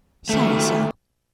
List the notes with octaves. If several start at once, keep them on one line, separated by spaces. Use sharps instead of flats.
D#3 A3